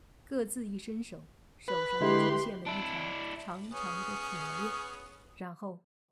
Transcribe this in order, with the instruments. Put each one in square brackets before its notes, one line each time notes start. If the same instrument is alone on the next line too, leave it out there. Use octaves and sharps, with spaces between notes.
[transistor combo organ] B4
[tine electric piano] D3 G#3 E4 [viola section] G4 C6
[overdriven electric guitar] D4 E4
[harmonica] B3 C#4 G#4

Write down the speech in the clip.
各自一伸手，手上都出现了一条长长的铁链，然后。